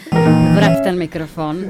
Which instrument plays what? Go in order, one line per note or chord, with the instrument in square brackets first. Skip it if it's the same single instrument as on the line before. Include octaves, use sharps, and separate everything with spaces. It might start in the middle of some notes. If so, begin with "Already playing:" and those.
[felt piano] A#1 A#4 [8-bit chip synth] E3
[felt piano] A#2 D#3
C#4 E5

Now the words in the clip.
vrať ten mikrofon.